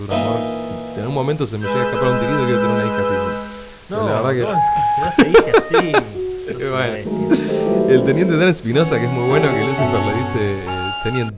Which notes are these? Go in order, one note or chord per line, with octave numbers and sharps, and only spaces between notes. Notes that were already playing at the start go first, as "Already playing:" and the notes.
A#2 E3 D#4
G#3 B4 E6 G6
G#5
D#5
F#4
D#3 F#3 G#3 A3 G#4 A#4
G4 A4 C5 D#5
F#3 G3 A3 E4 F4 B4
C#4 C5
E3 C#4 F#5
D3 E4 G4 A4 D5
G2 B2 E5
G#5 F6